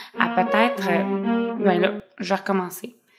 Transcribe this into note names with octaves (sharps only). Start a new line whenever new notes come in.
A#3
C#5
G3
A#3
G#3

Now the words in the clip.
à peut-être. Euh, ben là, je vais recommencer.